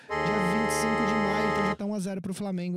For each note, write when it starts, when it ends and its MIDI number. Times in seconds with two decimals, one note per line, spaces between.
0.10 1.72 39
0.10 1.72 68
0.10 1.72 69
0.10 1.72 75
0.10 1.72 84